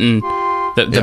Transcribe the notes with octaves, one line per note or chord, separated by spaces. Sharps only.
F4 G4 C6